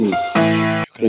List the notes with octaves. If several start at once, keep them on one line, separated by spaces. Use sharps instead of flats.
F5
A2 E3 E5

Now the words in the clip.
شكرًا.